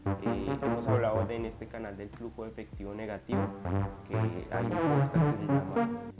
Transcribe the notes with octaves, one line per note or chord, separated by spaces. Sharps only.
G2
A#2
C#3
C#3
A#2
A2
G2
G2
F2
G2
A2
A#2
F3
E3
D3
C#3
E3
D3
C#3
A#3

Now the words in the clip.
eh, hemos hablado de, en este canal del flujo efectivo negativo, que hay un podcast que se llama